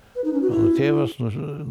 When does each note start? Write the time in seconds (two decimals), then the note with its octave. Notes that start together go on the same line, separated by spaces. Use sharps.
0.15 B4
0.24 D#4
0.33 C#4
0.42 F#4
0.51 E4